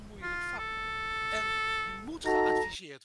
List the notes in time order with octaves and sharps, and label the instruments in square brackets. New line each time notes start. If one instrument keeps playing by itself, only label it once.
[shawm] F4
A4
[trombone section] D#4 F#4 A4 [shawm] A#5